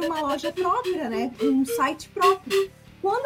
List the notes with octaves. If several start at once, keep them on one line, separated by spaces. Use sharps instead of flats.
D5
D#5
D5
D5
F#4
F#4
G4
A4
A#4
G4
G4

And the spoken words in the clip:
uma loja própria, né? um site próprio. Quando